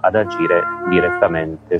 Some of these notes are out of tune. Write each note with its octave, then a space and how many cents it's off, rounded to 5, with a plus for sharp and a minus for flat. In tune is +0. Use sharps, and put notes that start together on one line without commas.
F4 -25
F4 +30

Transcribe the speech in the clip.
ad agire direttamente